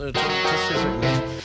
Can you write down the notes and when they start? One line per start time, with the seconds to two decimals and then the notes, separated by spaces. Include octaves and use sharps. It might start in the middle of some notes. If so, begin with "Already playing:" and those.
0.15 G#3 F#4 A#4 D#5 G5
0.30 F#3
0.45 F#4 A#4 D#5 G5
0.74 E4 A4 C5 E5
1.03 C3 E4 A4 C5 E5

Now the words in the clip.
cze- czas się żegnać.